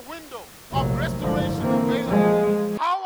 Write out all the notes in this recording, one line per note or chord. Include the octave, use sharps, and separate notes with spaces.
F1 A#1 F#3
F#1 G#2 D3 F3
D3 E3 A#3 C4
F3 G#3